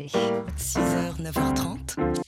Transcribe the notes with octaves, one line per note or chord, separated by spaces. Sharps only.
A2 G3 A#3
C2 C3 F3 A3 D4
D2 C3 G3 C4
D3 F3 C4 F4 A4